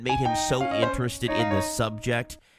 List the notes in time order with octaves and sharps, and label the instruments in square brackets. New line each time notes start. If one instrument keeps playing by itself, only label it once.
[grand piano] G#5
[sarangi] D#4 [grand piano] G5
[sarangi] C#4 [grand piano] F5
[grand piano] D#5
C5
[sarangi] D#4 [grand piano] C#5
[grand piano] F5
C#5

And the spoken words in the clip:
made him so interested in the subject